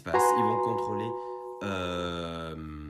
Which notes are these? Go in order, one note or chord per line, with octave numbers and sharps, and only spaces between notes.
F#4 B4 G#5 A#5 C6